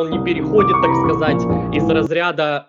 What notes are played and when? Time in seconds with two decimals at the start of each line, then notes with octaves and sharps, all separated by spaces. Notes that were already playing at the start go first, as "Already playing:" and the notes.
Already playing: D#6
0.12 C2
0.35 C3 D#3
0.58 C2 D6
0.74 C#6
0.81 E3 A#5
0.85 C3 B5
1.04 A#1 C#6
1.27 A#2 F3
1.50 A#1
1.73 G#2 E3